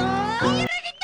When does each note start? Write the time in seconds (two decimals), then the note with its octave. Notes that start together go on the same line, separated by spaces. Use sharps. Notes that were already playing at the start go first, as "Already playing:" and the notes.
Already playing: E1 E2 B2 F#3
0.41 E1 B2 F#3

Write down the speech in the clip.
¡Oye!